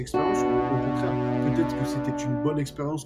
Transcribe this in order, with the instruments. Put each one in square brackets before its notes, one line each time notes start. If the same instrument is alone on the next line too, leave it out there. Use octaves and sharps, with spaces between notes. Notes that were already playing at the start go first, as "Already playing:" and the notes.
[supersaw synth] B2 [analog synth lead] D4 [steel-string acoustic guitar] F#4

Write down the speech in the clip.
expérience? Ou au contraire, peut-être que c'était une bonne expérience